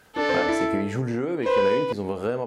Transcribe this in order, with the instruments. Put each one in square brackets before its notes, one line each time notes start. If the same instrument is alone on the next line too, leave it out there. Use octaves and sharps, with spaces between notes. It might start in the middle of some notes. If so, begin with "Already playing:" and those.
[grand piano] D4 [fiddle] A4
[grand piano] C4
D4
E4
[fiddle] B4 [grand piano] C5